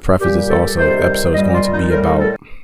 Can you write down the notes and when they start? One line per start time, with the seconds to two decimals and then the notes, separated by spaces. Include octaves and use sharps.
0.21 A#2 G3 G4
0.50 A4
0.78 C3 D#3 G3 C5
1.34 A#2 G3 D#5
1.53 F4
1.72 D#4
1.91 A2 G3 A#4
2.19 A4